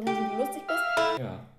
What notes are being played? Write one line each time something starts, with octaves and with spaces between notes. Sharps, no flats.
G4
E5 F5 F6
A3 E4